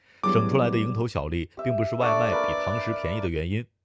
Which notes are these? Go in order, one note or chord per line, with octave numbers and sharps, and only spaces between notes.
E2 F#3 G3 D4 G#4 D6
G4 E5
A3 D4 A4 D5
A#3 B4